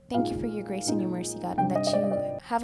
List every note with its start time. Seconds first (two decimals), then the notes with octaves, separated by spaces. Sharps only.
0.14 A#2 G#3 D#4 F5
0.86 A#2 G#3 D#4
1.58 C3 G3 D4 G5
1.75 D#5
1.87 D#5
1.93 D5
2.04 D#5
2.11 D5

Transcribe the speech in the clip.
thank you for your grace and your mercy, God, and that you have